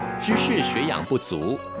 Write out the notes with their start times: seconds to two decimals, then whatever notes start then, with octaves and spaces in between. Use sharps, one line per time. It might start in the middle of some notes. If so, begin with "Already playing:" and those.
Already playing: C2 A#2 F#3 G5 G#5
0.30 F#2 C#3 F#3 B3
0.60 G5
0.75 G5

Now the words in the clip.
知识学养不足，